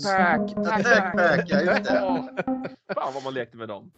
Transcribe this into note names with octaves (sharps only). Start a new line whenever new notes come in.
G3
A#3
G#3
G#3
G3
G3
G#3
F3
G3
G#3
C4
C4
C4